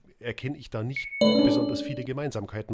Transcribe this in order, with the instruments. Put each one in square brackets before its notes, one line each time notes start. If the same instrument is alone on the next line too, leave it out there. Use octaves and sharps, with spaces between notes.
[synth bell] C#7
[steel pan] A3 B4 [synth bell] D5
[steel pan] C#4 D4